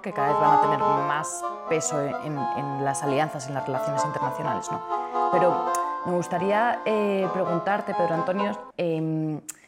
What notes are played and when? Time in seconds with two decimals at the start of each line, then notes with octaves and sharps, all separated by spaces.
0.10 G#3
0.18 G#4
0.27 G#3 A4
0.44 D4 G#4
0.62 G#3 A4
0.79 G#3 A4
0.96 F4 C5
1.14 F4
1.32 F4
1.43 D5
1.49 G#3
1.66 B3 E5
1.83 B3
1.90 E5
2.01 B3
2.12 F5
2.18 F4
2.36 F4 G#5
2.53 B3
2.70 B3
2.88 F4
3.05 A3 F5
3.22 A3
3.40 A3
3.57 D4
3.75 A3 E5
3.92 D4
3.97 C5
4.09 D4
4.22 B4
4.27 A3
4.44 F4 A4
4.62 F4
4.67 A4
4.79 F4
4.91 G#4
4.96 B3
5.13 F4 G#4
5.32 B3 G#4
5.49 F4 A4
5.66 F4 C5
5.84 D4
6.01 D4
6.18 B3
6.36 D4
6.53 F4
6.70 D4
6.88 F4
7.06 B3
7.22 G#3 D5
7.40 F4
7.46 E5
7.57 G#3
7.69 F5
7.75 G#3
7.92 G#3 G#5
8.09 C4
8.15 C5
8.27 G#3
8.38 B4
8.44 C4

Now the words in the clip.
que cada vez van a tener más peso en, las alianzas, en las relaciones internacionales. ¿no? Pero me gustaría eh, preguntarte, Pedro Antonio, em,